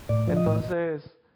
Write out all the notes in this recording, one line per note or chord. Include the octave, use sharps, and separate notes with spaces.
A2 D5
F3
D#5
A2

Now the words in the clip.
Entonces,